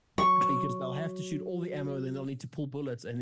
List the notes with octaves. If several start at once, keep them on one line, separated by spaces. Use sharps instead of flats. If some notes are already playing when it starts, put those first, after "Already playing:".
F#3 C#6